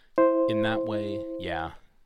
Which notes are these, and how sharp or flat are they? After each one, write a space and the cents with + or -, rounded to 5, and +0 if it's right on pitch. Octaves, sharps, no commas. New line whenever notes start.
E4 +0 C5 +0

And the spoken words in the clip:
in that way, yeah,